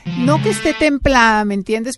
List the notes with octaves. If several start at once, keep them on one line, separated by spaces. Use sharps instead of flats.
F3
C#3
G#3
A3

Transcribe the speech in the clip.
no que esté templada, ¿me entiendes?